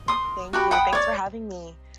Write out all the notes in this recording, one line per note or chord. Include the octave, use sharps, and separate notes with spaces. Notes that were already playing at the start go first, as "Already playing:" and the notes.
C6 D#6
F#4 G4 B5
F#5 G5 B5 D#6
C#5 D5